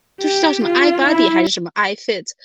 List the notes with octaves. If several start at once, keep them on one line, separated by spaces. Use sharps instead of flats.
G4
F4
E4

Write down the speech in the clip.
就是叫什么 i body 还是什么 i fit？